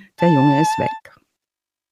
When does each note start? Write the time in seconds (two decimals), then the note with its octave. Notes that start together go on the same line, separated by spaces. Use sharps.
0.19 A5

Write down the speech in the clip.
der Junge ist weg.